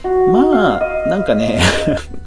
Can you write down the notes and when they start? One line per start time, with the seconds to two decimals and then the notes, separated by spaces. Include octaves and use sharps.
0.04 F#4
0.53 F5
0.81 D#5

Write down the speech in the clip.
まあ、なんかね